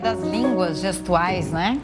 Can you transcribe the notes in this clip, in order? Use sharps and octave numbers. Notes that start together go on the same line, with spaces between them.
F#2 F#3 F#4
D#4
C#5
G#1 F#2 D#3 G#3